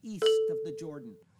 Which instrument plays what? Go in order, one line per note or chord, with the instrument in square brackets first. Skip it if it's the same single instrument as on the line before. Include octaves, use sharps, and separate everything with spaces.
[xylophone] A4 F#7